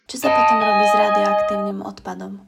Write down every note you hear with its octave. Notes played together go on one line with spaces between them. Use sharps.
D#5 G5 A5
G#5